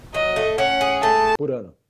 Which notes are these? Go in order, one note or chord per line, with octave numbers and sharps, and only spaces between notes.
F#3 D#5
A3
C#4 F#5
G#4
A3 A5